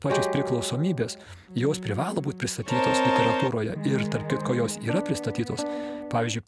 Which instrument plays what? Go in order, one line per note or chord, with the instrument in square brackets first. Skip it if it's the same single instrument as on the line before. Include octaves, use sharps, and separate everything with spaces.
[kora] F#3 G#3 G4
[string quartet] F#3
C4 D#4 A#4 C5 C#5 A5
[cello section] D#3 G#3
[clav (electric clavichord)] C5
[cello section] B3 [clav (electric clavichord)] D4
[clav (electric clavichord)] D4